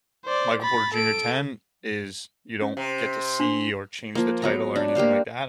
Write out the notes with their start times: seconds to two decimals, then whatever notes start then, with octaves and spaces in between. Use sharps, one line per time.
0.25 C5 D5
0.62 B5 A6
0.94 A4 D7
2.62 C#4
2.77 C3
3.40 D4
4.15 F3 A#3
4.42 F#3 B3 A#5
4.76 D4
4.95 A#3 G4 C5 F5